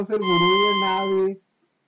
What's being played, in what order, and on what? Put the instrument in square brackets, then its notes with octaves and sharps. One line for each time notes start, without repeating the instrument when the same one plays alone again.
[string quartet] C6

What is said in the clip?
es el gurú de nadie,